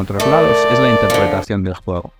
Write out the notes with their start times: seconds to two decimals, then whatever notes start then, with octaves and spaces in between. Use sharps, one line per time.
0.20 A3 A#4 D5
1.10 D3 F3